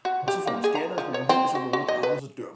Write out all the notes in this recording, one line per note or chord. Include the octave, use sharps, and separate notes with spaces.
F#4
G4
A#3
G#4
A#5
F3
C#5
C4
F#4
F#4
D#5
B4